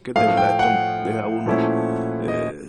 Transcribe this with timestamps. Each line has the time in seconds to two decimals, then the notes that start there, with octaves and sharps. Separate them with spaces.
0.16 A2 F3 A3 F5
0.37 G5
0.59 F#5
1.46 A#2 F3 A3 C#4 E4
2.28 D#5